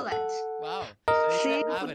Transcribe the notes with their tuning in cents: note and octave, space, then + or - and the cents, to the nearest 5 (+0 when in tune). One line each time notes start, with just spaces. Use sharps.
A4 +0 F#5 +0
A#4 +0 D#5 +0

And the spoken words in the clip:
Dutch. Wow. Sí, abre.